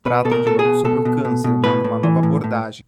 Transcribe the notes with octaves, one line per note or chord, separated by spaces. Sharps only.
B2 B4
B2 A4
A#4
B2 A4
G#4
B2
B2 A4
B2
B2
B2
A2 B4
A2
E3
A2
A2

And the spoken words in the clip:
Tratam de novo sobre o câncer, uma, com uma nova abordagem.